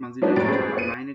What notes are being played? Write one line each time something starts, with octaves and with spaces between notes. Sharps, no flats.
F#3 G#3 B3 D4 D#4 F#4
F1 F#2 A2 G3 A6 D7
C4 C#4 G#4 B4
B3 C#7 D#7